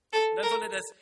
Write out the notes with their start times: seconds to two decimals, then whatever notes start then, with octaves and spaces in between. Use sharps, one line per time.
0.13 A4
0.43 A#4